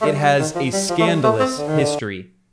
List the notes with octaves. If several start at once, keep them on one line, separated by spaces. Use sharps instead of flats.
A3
G3
G3
D#3
F3
G3
F3
A3
G3
A3
C4
D3
D#3
D3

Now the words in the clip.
It has a scandalous history.